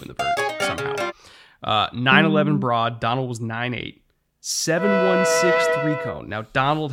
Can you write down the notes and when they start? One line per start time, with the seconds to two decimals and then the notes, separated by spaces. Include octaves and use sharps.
0.19 F5
0.37 G#4 C#5 G#5
0.49 D#4
0.60 G3 C#4 F#5
0.78 C#3
0.98 G3 F4
2.12 G3
4.81 B4 E5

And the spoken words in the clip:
in the vert somehow. Uh, 911 broad. Donald was 9'8. 716 three cone. Now, Donald